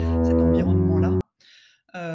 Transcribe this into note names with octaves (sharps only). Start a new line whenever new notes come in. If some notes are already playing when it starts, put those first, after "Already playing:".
Already playing: E2
F#2